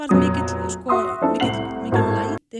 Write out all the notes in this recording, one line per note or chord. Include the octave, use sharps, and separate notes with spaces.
F1 A#2 F#3 B3 D#6
F#4 E5 C6 D#6 E6
F3 C4 D4 E4 A4
C2 A2 C4 F#5 C7 F#7
G#1 A2 F#4 A#4 A5 G#6